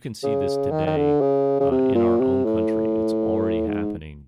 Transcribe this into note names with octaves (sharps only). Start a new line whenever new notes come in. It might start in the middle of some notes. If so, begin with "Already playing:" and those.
C#3
D#3
D#3
D3
C#3
C#3
C3
A#2
C3
A2
G#2